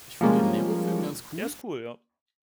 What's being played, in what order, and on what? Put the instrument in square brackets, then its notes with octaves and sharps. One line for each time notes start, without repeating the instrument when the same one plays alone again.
[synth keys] F3 G3 G#3 A#3 C#4